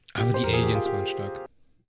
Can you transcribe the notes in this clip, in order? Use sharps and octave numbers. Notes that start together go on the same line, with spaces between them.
G4
C5
A#4
G#4
G4
F4
G4